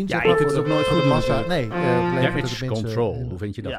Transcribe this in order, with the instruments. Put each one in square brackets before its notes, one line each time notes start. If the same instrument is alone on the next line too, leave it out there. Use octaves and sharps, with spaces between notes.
[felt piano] A4
[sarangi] C5
F3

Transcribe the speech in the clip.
Ja, zeg je maar, kunt voor het de, ook nooit voor goed de doen massa. Nee, eh levert het Damage de minste- control, hoe vind je dat Ja.